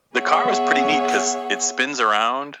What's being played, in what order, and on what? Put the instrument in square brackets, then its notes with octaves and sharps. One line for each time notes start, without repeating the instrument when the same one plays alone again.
[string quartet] B3 G#4 C#5 E5 F#5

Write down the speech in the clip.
The car was pretty neat because it spins around.